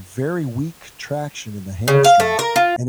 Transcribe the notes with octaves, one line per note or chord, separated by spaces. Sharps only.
C#3
F5
A3
A#4
F4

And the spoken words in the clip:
very weak contraction in the hamstrings and